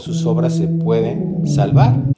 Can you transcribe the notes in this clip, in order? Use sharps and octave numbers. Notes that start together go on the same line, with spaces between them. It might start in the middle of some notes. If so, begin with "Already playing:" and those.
E3
G#3
F#3
E3
D3
C#3
B2
B2
C#3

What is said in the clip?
sus obras se puede salvar.